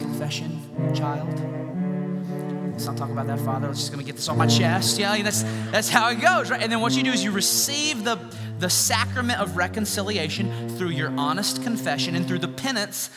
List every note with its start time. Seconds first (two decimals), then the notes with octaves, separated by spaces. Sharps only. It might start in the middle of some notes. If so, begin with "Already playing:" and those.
Already playing: A#2 D3
0.75 C3 D#3
1.26 C3 D#3
1.76 D3 F#3
2.27 D3 F#3
2.78 A#2 D3
4.30 A#2 D3
4.81 A#2
5.32 A2
5.81 A#2
6.83 C3
7.34 A#2
8.35 A2
8.86 G2
9.37 F#2
9.88 G2
10.38 A#2
10.89 C3
11.39 C3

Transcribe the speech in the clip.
confession? Child. Let's not talk about that, Father. Let's just gonna get this off my chest. Yeah, that's that's how it goes, right? And then what you do is you receive the, the sacrament of reconciliation through your honest confession and through the penance